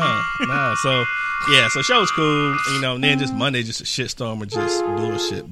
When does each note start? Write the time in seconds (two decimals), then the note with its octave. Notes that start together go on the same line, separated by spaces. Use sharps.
0.01 C#6 D6 F6 A#6 C7 F#7
0.51 F6 F#6 D#7
0.92 C7
1.44 C#6 D6 F6 F#6 C7 D7
1.93 D6 D#6 F6 F#6 F#7
2.53 D6 F#6 D#7
3.03 C4
4.52 F4 G#4 A4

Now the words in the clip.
Nah, nah. So yeah, so show was cool. You know, and then just Monday, just a shitstorm of just bullshit.